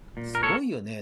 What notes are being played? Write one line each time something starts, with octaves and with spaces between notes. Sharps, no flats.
A#2
A#4
A4 C#5